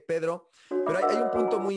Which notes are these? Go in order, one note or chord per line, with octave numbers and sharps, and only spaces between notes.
D4 F#4 C#5
D5 E5 B5 D6
A#4 C5 D#5 F#5 E6
C5 C#5
F#4 B4 G#5 D6
F4 A#5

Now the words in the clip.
Pedro, pero hay, un punto muy